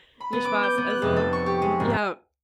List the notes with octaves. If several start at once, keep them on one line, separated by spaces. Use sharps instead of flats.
B5
B3
D6
G6
B3
F#6
F1
A4
C#6
G4
G#3
G#1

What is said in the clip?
Nee, Spaß. Also, ja,